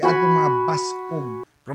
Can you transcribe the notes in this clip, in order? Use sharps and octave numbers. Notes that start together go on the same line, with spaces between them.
F#4 G#5 B5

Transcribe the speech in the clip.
atong mga baskog. Pero